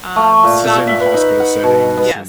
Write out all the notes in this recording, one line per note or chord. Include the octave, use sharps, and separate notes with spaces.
A3
A#2
E5
B4
D#4
F#5
B2
B3